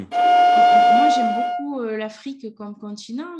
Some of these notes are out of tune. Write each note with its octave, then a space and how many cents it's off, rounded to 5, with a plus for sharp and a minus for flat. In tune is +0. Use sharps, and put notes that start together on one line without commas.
F5 +35